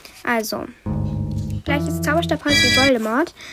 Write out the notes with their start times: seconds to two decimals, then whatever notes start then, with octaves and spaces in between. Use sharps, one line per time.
0.86 G1 D2 G#2
1.67 F2 E3
2.49 F1 G#2 G#6 B6 D7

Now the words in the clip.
Also, gleiches Zauberstabholz wie Voldemort,